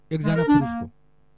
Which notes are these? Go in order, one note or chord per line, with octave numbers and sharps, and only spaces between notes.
G#3
A#4
D4
A#3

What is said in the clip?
एकजना पुरुषको?